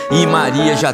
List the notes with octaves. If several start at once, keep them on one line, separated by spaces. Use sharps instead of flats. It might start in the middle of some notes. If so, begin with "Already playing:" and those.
Already playing: C#5
G#3 B3
D4
D4
A3 G#5